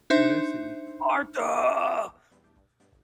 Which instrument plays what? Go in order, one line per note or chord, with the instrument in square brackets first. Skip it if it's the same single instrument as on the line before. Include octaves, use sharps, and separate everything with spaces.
[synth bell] D4 D#4 C5 E5 C6 G6